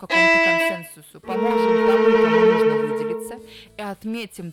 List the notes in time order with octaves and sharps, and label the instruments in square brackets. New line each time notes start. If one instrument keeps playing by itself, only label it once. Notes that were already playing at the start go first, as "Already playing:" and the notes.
[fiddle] E4
[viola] A3 A#4